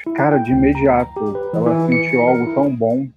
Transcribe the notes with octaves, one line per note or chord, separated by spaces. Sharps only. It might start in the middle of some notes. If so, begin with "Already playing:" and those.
E4
G5
D2
A#5
G4
B4
E3
E3
C#7
A#4
E4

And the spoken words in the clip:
Cara, de imediato, ela sentiu algo tão bom.